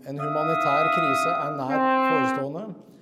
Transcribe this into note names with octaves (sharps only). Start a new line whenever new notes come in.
E5 F5 D#6
C4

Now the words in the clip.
En humanitær krise er nært forestående,